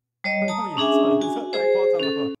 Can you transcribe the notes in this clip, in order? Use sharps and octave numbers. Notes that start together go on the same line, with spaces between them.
G3 C#5 D#5
A5 A#5 D#6
C#4 D4 G#4 E5 G#5
F#4 G#5
G#4 C5
C#4 A4